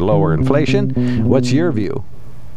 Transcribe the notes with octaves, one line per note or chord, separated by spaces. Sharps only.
D#3
C3
C3
B2
A2
B2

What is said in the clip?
lower inflation. What's your view?